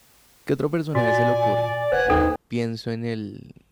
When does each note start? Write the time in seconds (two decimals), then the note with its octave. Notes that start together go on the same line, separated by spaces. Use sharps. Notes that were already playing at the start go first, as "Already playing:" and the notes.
0.95 A#2 F#4 D5 G#5
1.92 F#1 B4 C5 F#5 G#5
2.10 D#2 D4 D#4 A4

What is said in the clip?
¿Qué otro personaje se le ocurre? Yo pienso en el,